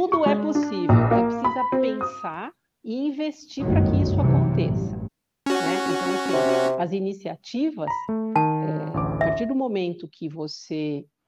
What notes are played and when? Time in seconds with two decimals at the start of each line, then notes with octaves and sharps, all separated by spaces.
0.12 C#6
0.26 G#3
0.55 D4
0.89 A#1
1.11 A#3
1.44 B5
1.72 C4
2.01 D#6
3.61 G1 C2 F#2 A2 D#3 F#3
4.19 C3 E3 F#3
4.62 A1 G2
5.46 C#4 F#4
6.33 C3
7.87 A#5 B5
8.09 A3
8.36 D#3 A5
8.94 A1 D2 D6
9.21 E5